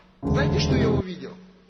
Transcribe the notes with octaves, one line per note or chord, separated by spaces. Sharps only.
E1 D2 C#3
F1 E2 C3 E3 G#3